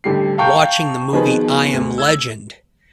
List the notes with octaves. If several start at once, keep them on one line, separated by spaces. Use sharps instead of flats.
A1 D3 G3 G4 C7
F5 G5 A5 A#5 C#6 G6
B2 D#3 F3 B3 G#4 B4
D2
E6 G#6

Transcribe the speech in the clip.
watching the movie I Am Legend